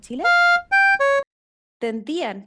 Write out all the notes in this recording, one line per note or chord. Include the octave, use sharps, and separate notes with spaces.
F5
G5
C#5